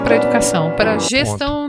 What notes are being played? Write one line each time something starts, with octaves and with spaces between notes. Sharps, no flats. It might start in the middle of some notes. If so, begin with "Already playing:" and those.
Already playing: A#2 G3 A#3 C#4
B3 D4
F#2 E3 G3 A#3